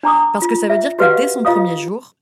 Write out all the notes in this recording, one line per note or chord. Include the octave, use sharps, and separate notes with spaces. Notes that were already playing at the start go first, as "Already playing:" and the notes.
D4 A#5 D6 D#6
F4
E5
F#4 G4 B4 D#5 F5 F#5
F4 D#5 F5 D#6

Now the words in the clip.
Parce que ça veut dire que dès son premier jour,